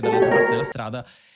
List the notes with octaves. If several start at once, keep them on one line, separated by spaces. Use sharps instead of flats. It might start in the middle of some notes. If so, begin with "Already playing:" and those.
A4
G4
C#5
A#4